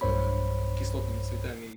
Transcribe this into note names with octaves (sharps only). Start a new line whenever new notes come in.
B1 G2 C5 C#5 B5